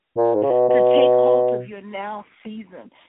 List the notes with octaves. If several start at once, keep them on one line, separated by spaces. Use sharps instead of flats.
A#2
G#2
C#3
B2
B2